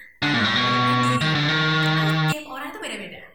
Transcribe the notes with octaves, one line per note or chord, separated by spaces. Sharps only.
D3
A#2
G#2
A2
B2
D#3
D3
D#3